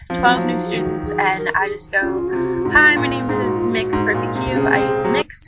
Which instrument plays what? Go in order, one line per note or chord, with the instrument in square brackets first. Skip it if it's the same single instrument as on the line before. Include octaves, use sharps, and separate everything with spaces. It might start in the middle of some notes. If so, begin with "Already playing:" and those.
[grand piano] F3 [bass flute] C4
[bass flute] C#4
[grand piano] F#3 [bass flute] C4
[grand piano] F3
[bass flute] D#4
G#4
[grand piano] D#3 [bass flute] F#4
[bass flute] G#4
A#4
G#4
[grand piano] C#3 [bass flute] F4
[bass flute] F#4
F4
F#4
[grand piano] C3 [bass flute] F4
[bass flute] F#4
F4
[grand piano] G#2 [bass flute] F#4
[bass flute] F4
F#4
F4
[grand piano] A#2
[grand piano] G#2 [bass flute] G#4
[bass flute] F#4
F4
F#4
[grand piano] G#2
A#2
C3
[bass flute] F#4
[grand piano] C#3 [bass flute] G#4
[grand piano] C4
F#3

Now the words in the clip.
12 new students, and I just go, Hi, my name is Mix Q. I use Mix